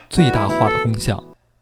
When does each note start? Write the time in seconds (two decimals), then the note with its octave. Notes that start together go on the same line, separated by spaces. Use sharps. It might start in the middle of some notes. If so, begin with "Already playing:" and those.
0.16 A2 E3 A3 D4 F#4
0.33 E4
0.48 E3 B3 E4 F#4
0.66 A4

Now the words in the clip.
最大化的功效。